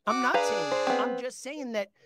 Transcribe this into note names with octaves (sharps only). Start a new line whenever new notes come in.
F#4 D6
D4 G#4 B4 F5 A#5
C5
B3 C4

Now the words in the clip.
I'm not saying that. I'm just saying that